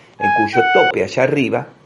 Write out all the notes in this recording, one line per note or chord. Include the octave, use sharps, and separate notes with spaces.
G#5
F#5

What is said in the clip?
en cuyo tope allá arriba